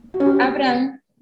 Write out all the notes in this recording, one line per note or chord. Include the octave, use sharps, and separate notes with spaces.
F#4
C#4
G4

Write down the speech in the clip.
Abraham,